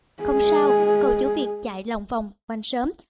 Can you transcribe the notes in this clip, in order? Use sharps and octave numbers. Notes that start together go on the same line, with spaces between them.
G#3 G#4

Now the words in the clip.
Không sao, cậu chủ việc chạy lòng vòng quanh sớm,